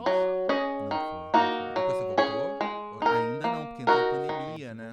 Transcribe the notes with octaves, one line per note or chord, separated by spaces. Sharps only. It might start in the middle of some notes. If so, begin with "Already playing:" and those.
F#3
C#4 G#4 D#5
D#3
A#3 D#4 F#4
F#3
C#4 G#4 C#5
G#3
D#4 A#4
A#3
D#4 F#4 A#4
D#3